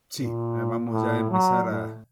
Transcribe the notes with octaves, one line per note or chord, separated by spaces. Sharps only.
A#2
A2
F#3
A2